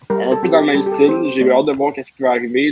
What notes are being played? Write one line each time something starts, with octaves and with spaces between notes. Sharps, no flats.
G3 A#4
A4
C4 G4
G4
G3 A4
G4
A4
C4 G4 C5
C5
A3 D5